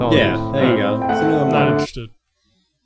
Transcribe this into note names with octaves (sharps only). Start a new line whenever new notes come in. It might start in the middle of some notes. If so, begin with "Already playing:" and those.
Already playing: A2 C4
A2
C4
G5
A3 F#5
E5
D3 F#5